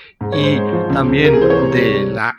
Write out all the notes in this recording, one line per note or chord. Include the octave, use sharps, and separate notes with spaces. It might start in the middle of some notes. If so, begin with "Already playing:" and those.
G#2
C#5
G#3
C5
G#3
F3
C#2
C#2
C3 A#4
G#4
E3 C5
C#5
C3
G3
G3